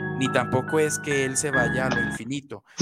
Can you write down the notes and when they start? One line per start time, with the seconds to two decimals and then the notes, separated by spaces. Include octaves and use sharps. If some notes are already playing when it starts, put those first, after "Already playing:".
Already playing: G#2 D#3 F#3 G#6
0.25 E6
0.68 F#6
1.11 A6
1.53 C#2 C#3 E3 G#6
1.96 G#6